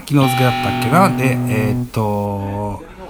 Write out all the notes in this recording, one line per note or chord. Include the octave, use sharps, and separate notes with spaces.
B2 G5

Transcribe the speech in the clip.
昨日付けだったっけな？で、えーっと、